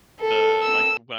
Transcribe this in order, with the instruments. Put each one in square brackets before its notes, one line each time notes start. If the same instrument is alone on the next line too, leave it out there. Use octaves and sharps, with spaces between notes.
[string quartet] A4
E6